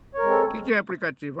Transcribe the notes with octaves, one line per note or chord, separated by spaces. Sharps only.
G#3 C4 A4 A#4 C#5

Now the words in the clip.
O que, que é aplicativo?